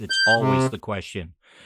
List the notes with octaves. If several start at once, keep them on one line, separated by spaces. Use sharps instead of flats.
G6
C3